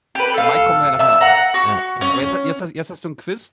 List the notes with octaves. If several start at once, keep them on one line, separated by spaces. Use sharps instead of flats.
G4 B4
A4 F5
E5 E6
F#5 A#5
F#4
C#4